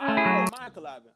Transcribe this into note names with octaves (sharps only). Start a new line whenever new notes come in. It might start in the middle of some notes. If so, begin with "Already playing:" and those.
Already playing: C#4
A3
E4 G#4
F#3